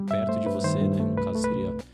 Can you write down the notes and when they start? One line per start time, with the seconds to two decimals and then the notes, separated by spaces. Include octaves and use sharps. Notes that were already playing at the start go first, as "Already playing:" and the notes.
Already playing: G3
0.11 G2 E5
0.29 A3 C5
0.46 G2 B4
0.64 D#3 C5
0.82 G2
1.00 A3
1.18 C2 B4
1.35 A3
1.44 B4
1.53 C2